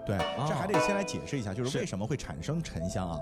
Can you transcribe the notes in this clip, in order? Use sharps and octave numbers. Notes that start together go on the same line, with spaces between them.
F#4 A#4 D5
D#4 F#4 A4 B4